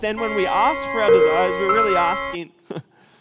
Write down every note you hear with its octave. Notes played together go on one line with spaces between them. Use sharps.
C#4 C6
A#4
E6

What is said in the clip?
Then, when we ask for our desires, we're really asking